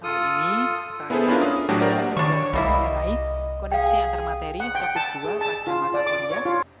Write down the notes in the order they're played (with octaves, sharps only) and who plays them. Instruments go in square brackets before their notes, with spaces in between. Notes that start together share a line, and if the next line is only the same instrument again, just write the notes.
[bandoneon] F4 A4 D#6
[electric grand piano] B3 E4 G#4 A4 B4 C5
C#4 D4 E4 F4 A#4
D#6
A2 F#3 A3 D4 F#4 G4
G4 A#4 C5 D5 F#5
[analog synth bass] D#3 [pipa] D4 C#6 [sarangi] C#5
[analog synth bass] C2 [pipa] G3 A#3 E4 [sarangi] D#5
[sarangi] G#4 [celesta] F5 G5
[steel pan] F#5
G5
A5
G#4
A5
F4
D5
D6
C#5
F4